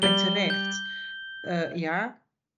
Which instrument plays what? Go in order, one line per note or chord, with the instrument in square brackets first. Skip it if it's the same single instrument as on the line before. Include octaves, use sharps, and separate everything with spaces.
[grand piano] G3 [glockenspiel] G7
[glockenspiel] G6